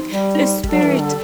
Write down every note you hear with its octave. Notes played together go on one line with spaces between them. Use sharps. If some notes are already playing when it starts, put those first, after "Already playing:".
G3
F#3
E3
D3